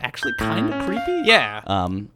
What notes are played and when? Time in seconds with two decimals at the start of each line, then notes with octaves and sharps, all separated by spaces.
0.23 G6
0.41 A2
0.72 C#4
0.97 F5
1.29 D#6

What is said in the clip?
actually kind of creepy. yeah Um,